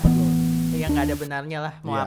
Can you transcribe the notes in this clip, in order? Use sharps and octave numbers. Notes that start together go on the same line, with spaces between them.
A1 E3 F3 B3
D#2 D4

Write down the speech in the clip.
pendapat lo ya nggak ada benarnya lah mau Iya.